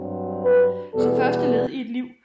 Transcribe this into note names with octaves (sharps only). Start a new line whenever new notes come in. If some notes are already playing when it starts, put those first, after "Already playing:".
Already playing: G2 F#3 C4
B4
E2 B2 G3 B3 A4